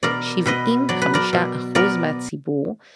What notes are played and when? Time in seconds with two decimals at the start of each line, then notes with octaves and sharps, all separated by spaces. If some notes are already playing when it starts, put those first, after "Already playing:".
0.03 B2 A#4 D5
0.46 B2 B4 D#5
0.89 F#3 D5
1.02 B4
1.14 A#4 D5
1.33 B2
1.75 B3 A#4 D5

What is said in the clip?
75% מהציבור